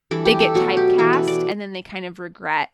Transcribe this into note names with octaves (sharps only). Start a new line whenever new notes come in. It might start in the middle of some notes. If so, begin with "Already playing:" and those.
E3 G3 D4 A4
G4
A4
B2 F#3 A3 F#4
G4
E3 B3 E4 A4
B4
D5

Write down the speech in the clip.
they get typecast and then they kind of regret.